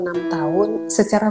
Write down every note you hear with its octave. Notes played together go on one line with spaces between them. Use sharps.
E3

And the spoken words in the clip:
6 tahun, secara